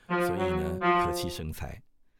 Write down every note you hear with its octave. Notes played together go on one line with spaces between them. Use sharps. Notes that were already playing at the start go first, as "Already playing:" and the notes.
F3
F#3
F3